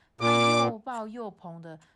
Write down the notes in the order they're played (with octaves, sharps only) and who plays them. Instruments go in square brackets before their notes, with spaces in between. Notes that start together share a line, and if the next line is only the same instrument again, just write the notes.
[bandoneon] A#2 [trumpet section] D6